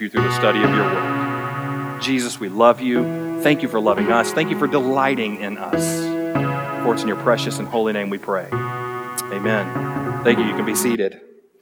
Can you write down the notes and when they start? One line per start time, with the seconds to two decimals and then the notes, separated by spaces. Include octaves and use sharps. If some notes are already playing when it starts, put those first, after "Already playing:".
0.17 B2
0.64 C#3
2.96 E3
3.87 F#3
3.98 G#3
4.07 F#3
5.73 E3
6.35 C#3
8.52 B2
9.44 B2
9.75 C#3
9.96 C#3
10.06 B2
10.28 G#3
10.37 F#3